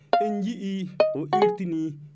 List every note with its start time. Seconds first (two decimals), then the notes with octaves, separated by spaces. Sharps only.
0.13 F5
1.00 D#5
1.33 F#4
1.42 G#4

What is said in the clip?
en ji'i o irtini